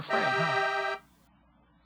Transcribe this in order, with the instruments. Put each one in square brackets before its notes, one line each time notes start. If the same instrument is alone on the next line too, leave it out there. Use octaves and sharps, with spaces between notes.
[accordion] G4 D#5 E5 G5 A#5